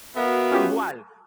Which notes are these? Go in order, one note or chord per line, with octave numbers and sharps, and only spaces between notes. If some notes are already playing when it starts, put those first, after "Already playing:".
B3 F#4 A#4 E5 F5
C#4 F4 G4